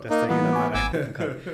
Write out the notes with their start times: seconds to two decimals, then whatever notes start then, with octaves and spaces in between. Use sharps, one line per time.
0.10 A#3 D#4
0.29 E3 G3 A#3 B3
0.53 G#5 C#6 D6
0.74 G#1 G#5 D6 E6